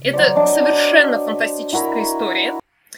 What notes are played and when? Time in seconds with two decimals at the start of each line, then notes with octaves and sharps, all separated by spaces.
0.13 F#3 C5 D5
0.35 D4 D#5 D6
1.73 E4 F#4 A#4 B5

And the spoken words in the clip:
Это да. совершенно фантастическая история